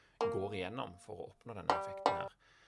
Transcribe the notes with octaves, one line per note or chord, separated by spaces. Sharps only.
A#3
G3
G3